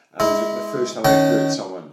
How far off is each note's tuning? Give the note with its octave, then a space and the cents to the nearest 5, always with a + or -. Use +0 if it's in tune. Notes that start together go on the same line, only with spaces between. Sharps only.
G#3 +0 E4 -25
D#3 +0 C#4 +0 F#5 +45